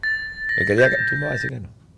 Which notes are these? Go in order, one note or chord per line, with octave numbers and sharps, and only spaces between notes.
A6
A#6
G6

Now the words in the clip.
El que diga que tú me vas a decir que no.